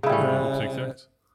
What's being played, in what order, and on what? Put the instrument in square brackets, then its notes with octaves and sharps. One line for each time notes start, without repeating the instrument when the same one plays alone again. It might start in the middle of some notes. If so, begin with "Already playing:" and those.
[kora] C#3
E4
G3
C#4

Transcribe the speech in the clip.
på eh, uppsiktsjakt?